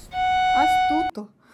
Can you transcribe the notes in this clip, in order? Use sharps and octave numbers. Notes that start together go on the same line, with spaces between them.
F#5